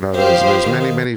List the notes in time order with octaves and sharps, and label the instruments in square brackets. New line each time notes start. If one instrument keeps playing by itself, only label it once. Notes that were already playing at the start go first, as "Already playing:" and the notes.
[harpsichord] C4 [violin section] G4 C5 F5
[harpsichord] G3
F3
F3
F3
D#3
D#3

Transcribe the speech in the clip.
know there's there's many many